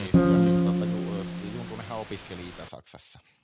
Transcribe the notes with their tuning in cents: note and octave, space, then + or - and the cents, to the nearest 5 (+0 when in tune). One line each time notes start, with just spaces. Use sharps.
F3 +5 C#4 +0